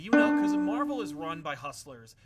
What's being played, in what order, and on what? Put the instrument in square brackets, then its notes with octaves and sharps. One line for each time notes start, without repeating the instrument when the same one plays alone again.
[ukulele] D4